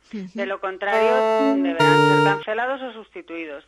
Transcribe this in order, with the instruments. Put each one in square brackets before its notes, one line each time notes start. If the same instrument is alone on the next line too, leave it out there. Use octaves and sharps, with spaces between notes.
[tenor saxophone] A3
[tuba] C#4
[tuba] D3 [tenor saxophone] A#4